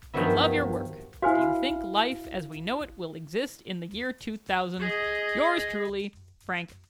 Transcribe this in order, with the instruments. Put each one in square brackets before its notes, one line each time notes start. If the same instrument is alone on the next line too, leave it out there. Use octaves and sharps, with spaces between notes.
[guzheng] G2 D#3 F3 F#3 B3 E4
[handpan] E4 F5 [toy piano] F#4 C5 G#5
[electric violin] G#4 D#5